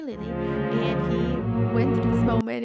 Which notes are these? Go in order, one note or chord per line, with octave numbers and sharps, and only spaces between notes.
D2 C#3 F3 G#3
A#1 A2 F#3 A#3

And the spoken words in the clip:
Lily, and he went through this moment,